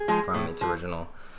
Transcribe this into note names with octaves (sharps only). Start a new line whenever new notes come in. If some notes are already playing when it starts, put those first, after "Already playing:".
Already playing: G#4
F3 G#3
A2
F3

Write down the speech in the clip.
from its original